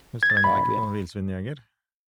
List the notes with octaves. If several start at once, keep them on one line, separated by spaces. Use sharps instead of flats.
G#6
A6
G#6
B5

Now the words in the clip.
Hvis du Ja, tenker vi- på villsvinjeger.